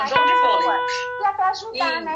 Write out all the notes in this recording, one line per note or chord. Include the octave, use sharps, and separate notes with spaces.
B4